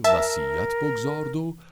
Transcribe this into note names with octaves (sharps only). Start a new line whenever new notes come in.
A#4 E5 A5 E6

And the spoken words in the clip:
وصیت بگذارد و